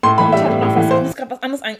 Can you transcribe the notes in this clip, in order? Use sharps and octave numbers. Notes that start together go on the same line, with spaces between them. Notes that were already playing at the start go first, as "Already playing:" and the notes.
A2 C6
E3 B5
G3 E5
A2
A2
E3
C5